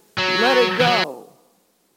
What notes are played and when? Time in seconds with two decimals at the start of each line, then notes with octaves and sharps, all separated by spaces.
0.18 F#3
0.80 E3
0.87 F#3